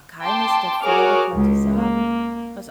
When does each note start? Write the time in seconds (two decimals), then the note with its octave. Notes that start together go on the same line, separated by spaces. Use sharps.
0.23 G5 A5 C6 D6
0.83 F#4 G#4 A#4 C#5 D6 F6
1.35 C#2
1.76 A#3